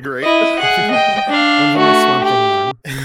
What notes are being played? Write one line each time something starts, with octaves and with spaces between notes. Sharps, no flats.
E4 D#5
G#4 F#5
D#5 G5
D4 F5
A3 F#4
G4